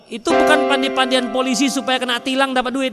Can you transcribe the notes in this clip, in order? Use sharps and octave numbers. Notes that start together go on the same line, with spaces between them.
C4 G4 C5 E5 F5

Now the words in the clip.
Itu bukan pandi-pandian polisi supaya kena tilang dapat duit